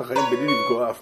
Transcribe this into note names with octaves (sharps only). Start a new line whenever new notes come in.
B4 C#5 A#5
C#6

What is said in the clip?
החיים בלי לפגוע, אף